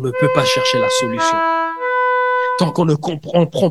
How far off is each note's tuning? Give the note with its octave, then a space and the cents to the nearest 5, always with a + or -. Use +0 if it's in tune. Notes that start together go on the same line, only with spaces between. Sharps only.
C5 -35
E4 -5
B4 +20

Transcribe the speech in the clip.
ne peut pas chercher la solution. Tant qu'on ne prend